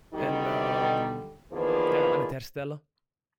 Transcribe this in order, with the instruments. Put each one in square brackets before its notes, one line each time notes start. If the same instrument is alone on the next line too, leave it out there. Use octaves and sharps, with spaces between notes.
[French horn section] B2 D3 D#3 G3 D#4 G4
E2 D#3 F3 A#3 G#4 B4